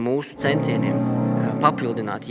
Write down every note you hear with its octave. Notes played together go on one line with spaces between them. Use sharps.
B2 D#3 F#3 A3 C4 C#4